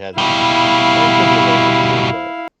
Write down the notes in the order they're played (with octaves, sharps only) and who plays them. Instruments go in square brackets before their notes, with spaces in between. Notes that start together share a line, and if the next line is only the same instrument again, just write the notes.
[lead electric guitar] B2 G3 [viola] E4 F5